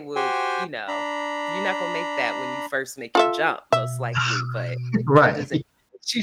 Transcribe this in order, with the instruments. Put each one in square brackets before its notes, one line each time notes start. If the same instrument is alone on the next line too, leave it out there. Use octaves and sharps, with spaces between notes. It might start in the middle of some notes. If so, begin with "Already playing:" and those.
[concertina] F#4 G4 C5 G5 G#5
D4 A#5 B5
[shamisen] F4 A4 E5
[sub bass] B2 [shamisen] E5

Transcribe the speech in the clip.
well, you know, you're not gonna make that when you first make your jump, most likely. But right, you